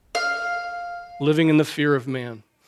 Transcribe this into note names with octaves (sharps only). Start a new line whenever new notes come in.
F5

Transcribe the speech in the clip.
living in the fear of man.